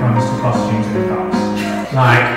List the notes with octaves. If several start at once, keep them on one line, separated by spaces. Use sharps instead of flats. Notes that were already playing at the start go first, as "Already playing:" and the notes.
Already playing: G#2 C6
C4 A#5
G#2
F#3
G#2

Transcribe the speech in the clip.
comes to costumes and props. Like,